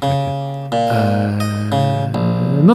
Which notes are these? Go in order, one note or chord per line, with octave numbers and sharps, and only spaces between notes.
C#3
A#2
D#5
C#3
A#1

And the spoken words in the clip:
takie? Eee, no